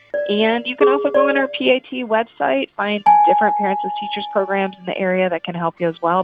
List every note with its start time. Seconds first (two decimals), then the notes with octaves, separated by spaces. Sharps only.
0.14 D5
0.81 G#4
1.14 D5
3.06 G#5 A5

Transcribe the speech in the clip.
and you can also go on our PAT website, find different parents as teachers programs in the area that can help you as well.